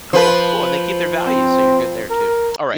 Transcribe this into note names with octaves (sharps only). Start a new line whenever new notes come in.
F3 B4
C4
A#4